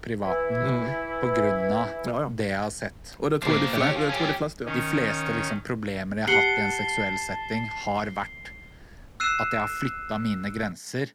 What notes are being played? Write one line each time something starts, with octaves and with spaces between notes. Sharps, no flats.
E3 E4
A#3 C5
G4 C#5
F3
C#4 G4
D#3 C#4
G4 F#5 A5 C7 G7
E6 F#6 C7 D#7 E7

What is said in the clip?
privaten på grunn av Mm. Ja, ja. det jeg har sett Og det på internett. de det tror de fleste ja. De fleste liksom, problemer jeg har hatt i en seksuell setting, har vært at jeg har flytta mine grenser.